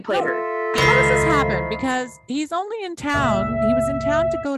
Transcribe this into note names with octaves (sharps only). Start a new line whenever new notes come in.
F4 A4 E5
C#2 D#3 F3 B5 C7
G1 C#2 A#2 E5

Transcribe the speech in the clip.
played No, her How does this happen? Because he's only in town. He was in town to go